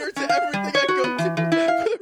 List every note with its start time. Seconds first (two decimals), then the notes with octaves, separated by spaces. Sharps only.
0.16 C#4
0.29 F5
0.53 G3
0.75 C#5
0.88 F#4
1.04 B3
1.18 E3
1.37 E3
1.52 E4
1.68 F5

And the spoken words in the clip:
her to everything I go to for the